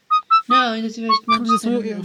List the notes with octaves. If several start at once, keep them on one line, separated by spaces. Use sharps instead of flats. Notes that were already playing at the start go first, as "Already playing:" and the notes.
D#6
E6
D#6
C#6
D6
D#6